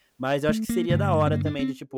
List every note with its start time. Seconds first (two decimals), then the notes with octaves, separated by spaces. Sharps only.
0.49 A3
0.69 A#3
0.90 G2 D3 A3
1.26 C4
1.32 A#3
1.45 D4
1.59 C4